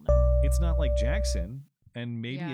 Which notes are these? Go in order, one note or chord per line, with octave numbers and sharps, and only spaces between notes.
B1 D5